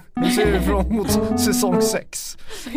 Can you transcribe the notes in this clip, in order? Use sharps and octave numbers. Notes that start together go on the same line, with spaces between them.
B3
B1 E3
F#2 G#3 A3
B3
A3 A4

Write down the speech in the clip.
nu ser vi fram emot säsong 6.